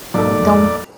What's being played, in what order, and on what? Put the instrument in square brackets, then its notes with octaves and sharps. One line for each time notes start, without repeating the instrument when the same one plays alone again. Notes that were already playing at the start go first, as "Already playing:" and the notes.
[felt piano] B1 A#3 A4 [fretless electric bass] G#2 F#3 [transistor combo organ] D5
[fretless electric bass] F2 F3 G3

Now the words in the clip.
Então,